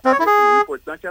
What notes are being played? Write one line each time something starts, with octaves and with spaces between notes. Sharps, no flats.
C4
C#5
E4
G#4